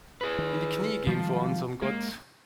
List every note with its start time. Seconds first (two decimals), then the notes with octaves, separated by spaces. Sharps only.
0.21 G#4 B4
0.39 D#3
1.07 D#3 F3 G3 G#3
1.82 G#3 A#3